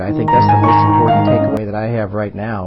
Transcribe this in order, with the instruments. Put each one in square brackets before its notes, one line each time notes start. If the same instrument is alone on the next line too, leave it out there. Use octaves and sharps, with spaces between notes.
[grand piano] D#3
A#5
G#2
G#5
D#3 C#6
A#5
D#3 A#5
F5
G#2
D#5
C#4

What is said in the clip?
I think that's the most important takeaway that I have right now.